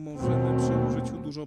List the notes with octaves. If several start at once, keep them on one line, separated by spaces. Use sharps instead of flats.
D#2 B2 F#3 A3 C4